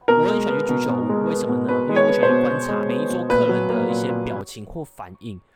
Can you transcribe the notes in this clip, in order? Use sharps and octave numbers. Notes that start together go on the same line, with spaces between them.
B2 A#4
G#3
B3
B2
B2
G#3
B3
B2
B2 B4
G#3
C#5
B3
C5
B2
B2
G#3
B3
B2
A#2 B4
F#3
A#3
A#2
A#2